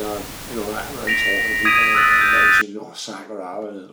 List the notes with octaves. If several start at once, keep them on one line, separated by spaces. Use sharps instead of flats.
A#6 B6 D7 F7
D#6 G#6 B6 D7 D#7
E6 F#6 A6
G6